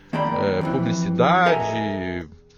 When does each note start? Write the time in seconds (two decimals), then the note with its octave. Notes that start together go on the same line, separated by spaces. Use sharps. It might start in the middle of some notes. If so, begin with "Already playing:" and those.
0.13 D#3 A#3 D5 G5 A#5 B5
0.61 F2 C3 E3
1.46 A4 A#4 D#5 E5 G#5 A#5